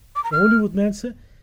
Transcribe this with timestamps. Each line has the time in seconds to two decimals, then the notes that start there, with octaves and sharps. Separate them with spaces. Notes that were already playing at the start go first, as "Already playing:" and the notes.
0.16 D6
0.24 A#5
0.32 F6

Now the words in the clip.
de Hollywood mensen,